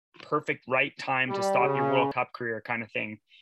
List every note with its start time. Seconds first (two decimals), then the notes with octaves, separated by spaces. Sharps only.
1.27 G3
1.59 C#3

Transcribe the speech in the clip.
perfect right time to stop your world cup career kind of thing.